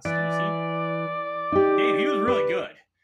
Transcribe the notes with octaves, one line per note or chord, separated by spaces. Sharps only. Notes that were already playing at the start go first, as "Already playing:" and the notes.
E3 D5
D#4 G4
B4